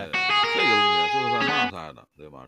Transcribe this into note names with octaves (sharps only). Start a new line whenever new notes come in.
F#4
G#4
A#4
G#4
C#4
B3